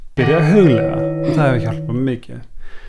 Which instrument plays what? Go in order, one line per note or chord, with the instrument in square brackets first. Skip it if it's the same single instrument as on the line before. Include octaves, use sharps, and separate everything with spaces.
[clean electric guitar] D#3 D#5 F#5 [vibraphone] A4 D6
[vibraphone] E4 B4 C#5